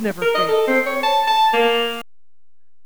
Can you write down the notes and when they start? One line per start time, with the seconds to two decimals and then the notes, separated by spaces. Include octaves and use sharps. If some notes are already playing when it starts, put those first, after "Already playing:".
0.22 A#4
0.35 D#5
0.48 A4
0.67 C4
0.86 C#5
1.03 A5
1.27 A5
1.54 A#3